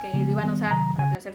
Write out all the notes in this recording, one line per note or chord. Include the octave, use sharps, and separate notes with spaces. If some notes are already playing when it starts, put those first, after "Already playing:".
Already playing: G#5
C#3 F3 G#3 B3
D#3 G3 B3
C3 D#3 F#3 A#5
C#3 G#5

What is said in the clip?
que lo iban a usar para placer